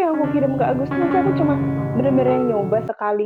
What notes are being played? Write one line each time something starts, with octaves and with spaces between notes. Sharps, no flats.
C#4
F#1 D4
F#1
E2
B2
D3 C#4
D4
F#2 C#4
F#1
F#1
A1
A1
F#3
F#3
F#3 A4
D3
E1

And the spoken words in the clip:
yang aku kirim ke Agus tuh maksudnya aku cuma bener-bener yang nyoba sekali